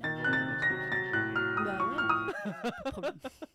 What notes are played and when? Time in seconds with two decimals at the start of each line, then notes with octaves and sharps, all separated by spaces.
0.03 D#3 A6
0.24 C3 F#6
0.33 A6
0.48 C3
0.62 A#6
0.69 F#3
0.92 F#3 A6
1.13 A2 F#6
1.36 F#3 F6
1.57 A2 D#6
1.80 F3 C#6
1.98 A2 F6
2.09 D#6